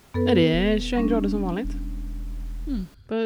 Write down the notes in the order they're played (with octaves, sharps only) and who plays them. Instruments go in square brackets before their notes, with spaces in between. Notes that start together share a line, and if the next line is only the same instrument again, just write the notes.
[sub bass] F#2 [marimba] B3 A4 B4
[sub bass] E1
[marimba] G3 C#4 D4
[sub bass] E1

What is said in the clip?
Är det 21 grader som vanligt? Mm.